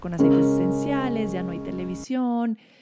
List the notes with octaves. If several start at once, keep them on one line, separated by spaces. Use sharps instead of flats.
C#3 G#3 C#4 A#4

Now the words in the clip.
con aceites esenciales, ya no hay televisión,